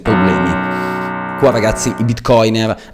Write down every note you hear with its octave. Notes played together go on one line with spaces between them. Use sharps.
B1 F#2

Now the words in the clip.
problemi. Qua ragazzi i bitcoiner